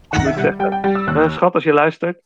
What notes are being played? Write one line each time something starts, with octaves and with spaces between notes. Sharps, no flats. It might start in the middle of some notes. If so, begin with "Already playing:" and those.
D#3 F#5
E5
G3 F#5
G3 G5
G5
G3 G5
E6
D#2 F#6